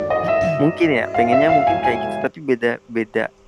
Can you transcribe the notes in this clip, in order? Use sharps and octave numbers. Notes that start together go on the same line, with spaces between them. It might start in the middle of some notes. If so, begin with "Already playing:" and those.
Already playing: F#2 D#3 F#3 A3 D5
D#5
E5
F5
E5
F5
G#5
G#5